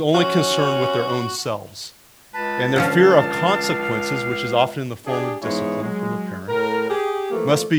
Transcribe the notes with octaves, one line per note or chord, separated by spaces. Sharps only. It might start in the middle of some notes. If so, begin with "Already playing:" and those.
C#4 F#4
C#2 B4 A5
D3 F3 C#4 F5
D4 G4 G#4
G#2 E3 G#3 B3 E4 C#5
F#3 G#3
A2 A#4
G4 G#4
E3 F3 A3 A#3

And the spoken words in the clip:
only concerned with their own selves and their fear of consequences, which is often in the form of discipline from a parent, must be